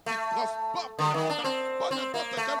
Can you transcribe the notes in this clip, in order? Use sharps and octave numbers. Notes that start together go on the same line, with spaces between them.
A3
D3
D#3
D4
C4
C4
A#3
A3